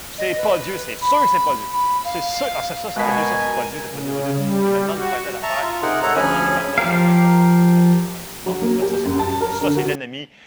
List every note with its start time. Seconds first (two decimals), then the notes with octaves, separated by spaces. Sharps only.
0.18 D#5
0.37 B4
1.01 B5
1.73 B5
2.04 F5
2.96 B2 G#3 A#4 D#5 G#5
3.90 C#3
4.36 G3
4.90 F#4
5.43 E5 A5 A#5 C#6
5.63 F4
5.83 C3 D#4 G#4 A#4 F#5
6.03 A4 C#5 F#5 A#5
6.16 D2 F3 C#4 G#4 G#5 B5
6.78 F3 G4 A#4 F5
8.46 F#3
8.62 A#3
8.82 G4
9.05 F#2
9.19 A5
9.41 A#4
9.61 D3
9.76 F#4